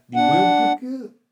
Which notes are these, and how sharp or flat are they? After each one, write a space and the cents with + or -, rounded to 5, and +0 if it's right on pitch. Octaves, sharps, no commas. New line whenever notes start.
D4 -5 F#5 +0